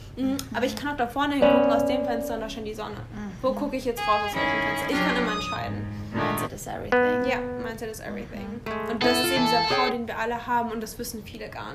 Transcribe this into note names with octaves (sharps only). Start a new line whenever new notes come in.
B3 C#4 D5
G#4
D#3 C#4 E4 G#4
F#3 C#4 D4 F4 G4
D#6
G#2
A#2 D3 D#3 A3
B3
G#3 A3
B3 E4 A4
F4
E3
G#4 C#5 G5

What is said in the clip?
mhm. aber ich kann auch da vorne hingucken aus dem Fenster und da scheint die Sonne. Mhm. Wo gucke ich jetzt raus aus welchem Fenster? Ich kann immer entscheiden. Mindset is everything. Ja, Mindset is everything. Mhm. Und das ist eben dieser Power, den wir alle haben und das wissen viele gar